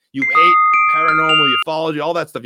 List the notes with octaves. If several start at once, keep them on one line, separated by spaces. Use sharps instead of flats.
C7
D#6
D7
F6
F7